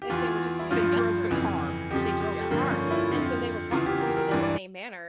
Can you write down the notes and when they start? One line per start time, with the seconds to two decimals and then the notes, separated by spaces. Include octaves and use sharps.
0.02 G4
0.10 E2 E3 F4
0.59 E4
0.71 G2 F3 F4
1.31 F2 C#3 E3
1.91 F2 C#3 F3 G4
2.21 G4
2.40 A3
2.51 G2 D3 F3 A#3
2.71 C#4
2.87 F4
2.91 E4
3.11 F2 D3 F3
3.71 E2 C#3 E3 F4
3.86 G4
4.01 A#4
4.17 A#4
4.31 G2 E3 D5
4.43 D5